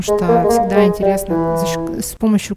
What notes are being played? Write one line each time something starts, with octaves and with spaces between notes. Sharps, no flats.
G#3
A#3
G#3
A#3
G#3
G3
E3